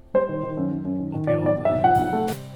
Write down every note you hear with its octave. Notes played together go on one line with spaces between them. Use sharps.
G3 C5
D#3
D#3
F#2
F#2
F#2
D#3
D#3
F3 D5
B1 D5
B1
E5
B1
F3 F#5
B1
A3